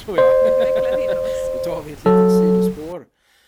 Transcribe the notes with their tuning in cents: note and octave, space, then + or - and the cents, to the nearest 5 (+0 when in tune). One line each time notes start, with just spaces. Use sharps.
C5 +0 D#5 -45
F#3 +0 A4 +0